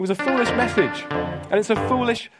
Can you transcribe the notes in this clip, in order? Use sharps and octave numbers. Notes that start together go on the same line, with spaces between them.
D4
F4
G4
F2 D3 A#4
F4
D4
F2 D3
G2 D3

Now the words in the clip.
was a foolish message. And it's a foolish